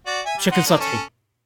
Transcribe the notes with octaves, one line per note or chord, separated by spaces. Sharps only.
F#4 D5
E5 G#5
G3
D#4 F#5 C6
A#3 D4
C#4 A4 C#5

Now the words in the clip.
بشكل سطحي